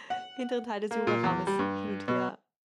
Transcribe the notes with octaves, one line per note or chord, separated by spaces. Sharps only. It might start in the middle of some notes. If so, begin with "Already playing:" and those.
F#5
A#3
A#2
E2
G3
G2
B2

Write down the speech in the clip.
hinteren Teil des Yogaraumes hin und her